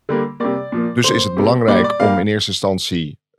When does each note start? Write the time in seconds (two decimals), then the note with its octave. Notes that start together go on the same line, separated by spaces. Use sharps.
0.09 D3 G3 A#3
0.40 C3 G3 A#3 D5
0.72 A#2 F3 A#3
1.04 D3 A#3 C5
1.37 C3 G3 A#3
1.68 A#2 G3 A#3 D5
1.84 D5
2.00 A#2 G3 A#3 F5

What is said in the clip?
Dus is het belangrijk om in eerste instantie